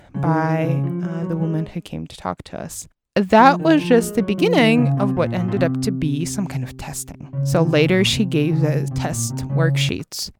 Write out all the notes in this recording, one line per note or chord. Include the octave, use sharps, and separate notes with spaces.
C#3
D#3
D#3
D#3
C#3
F3
F#3
F#3
F#3
G#3
F3
D#3
F3
A#3
G#3
F#3
F3
D#3
C#3
C3
A#2
A#2
A#2
C3
C#3
D#3
C3
C#3
A#2
C3
D#3
C#3
C3
A#2
C3
C#3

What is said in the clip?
by uh, the woman who came to talk to us that was just the beginning of what ended up to be some kind of testing. So later she gave us test worksheets.